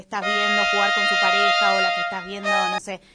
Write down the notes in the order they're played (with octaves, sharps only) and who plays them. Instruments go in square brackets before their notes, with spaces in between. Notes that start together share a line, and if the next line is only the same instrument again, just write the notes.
[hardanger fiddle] D#5 [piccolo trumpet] F5
[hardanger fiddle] D#5 G#5